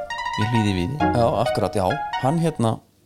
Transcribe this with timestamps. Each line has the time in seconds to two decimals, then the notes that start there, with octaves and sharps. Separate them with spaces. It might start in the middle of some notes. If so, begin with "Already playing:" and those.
Already playing: D5 F5
0.10 A#5
0.18 B5
0.25 A#5
0.33 B5
0.41 F#5 A#5
0.55 F#5 A#5
1.00 F2 D#3 F#3 F5 G#5
1.45 D#5 F#5
1.90 F5 G#5
2.13 F#5 A#5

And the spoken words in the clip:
ég líði við því. Já, akkurat, já. Hann hérna